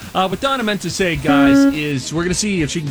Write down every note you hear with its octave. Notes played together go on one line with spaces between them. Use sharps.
C#4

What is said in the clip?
Uh, what Donna meant to say, guys, is we're going to see if she can